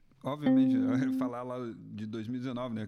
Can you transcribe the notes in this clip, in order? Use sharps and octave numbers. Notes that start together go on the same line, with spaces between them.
C4